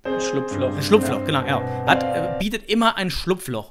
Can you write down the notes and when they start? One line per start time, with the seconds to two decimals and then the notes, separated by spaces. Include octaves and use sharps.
0.05 C4 G#4 C5
0.51 G2
0.96 C4
1.42 B2
1.87 C4 D5 F5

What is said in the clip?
Ein Schlupfloch. Ein Schlupfloch, ja. genau, ja. Hat, äh, bietet immer ein Schlupfloch.